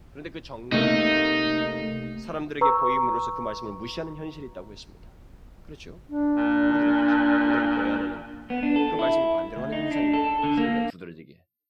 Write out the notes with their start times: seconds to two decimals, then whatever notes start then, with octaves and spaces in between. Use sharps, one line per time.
0.72 C3 A3 A#3 D#4
2.61 B4 A#5 C#6 E6
6.09 D4
6.36 A#2
8.50 B3
8.63 D4
8.76 A4
8.99 E4
9.56 D2
9.72 D#4
9.91 D4
10.13 A4
10.44 D3
10.57 A#3